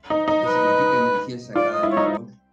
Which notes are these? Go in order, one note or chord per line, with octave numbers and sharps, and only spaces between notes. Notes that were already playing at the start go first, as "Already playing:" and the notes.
D#4
D#4
B4
F4 D5
D#5
E4
D#4 C#5